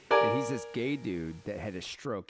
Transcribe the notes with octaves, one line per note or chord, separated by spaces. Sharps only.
A#4 D5 G#5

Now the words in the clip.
and he's this gay dude that had a stroke.